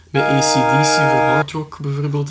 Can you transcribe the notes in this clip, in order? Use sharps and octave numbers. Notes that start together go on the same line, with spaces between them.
D#4 A#4 F5 G#5